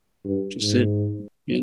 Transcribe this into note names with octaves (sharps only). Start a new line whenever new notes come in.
G2
G#2